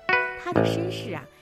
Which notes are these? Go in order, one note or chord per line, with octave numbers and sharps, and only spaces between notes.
F#4 B4
A1